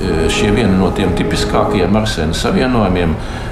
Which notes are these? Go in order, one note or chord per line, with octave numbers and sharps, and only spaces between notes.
B2 D#3 G#3 G#4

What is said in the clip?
šie vieni no tiem tipiskākajiem arsēna savienojumiem,